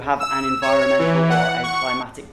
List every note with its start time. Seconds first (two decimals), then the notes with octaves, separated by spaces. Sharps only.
0.20 E6
0.62 C#5
0.99 E3
1.30 F#5
1.63 C#6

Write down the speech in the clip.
have an environmental or a climatic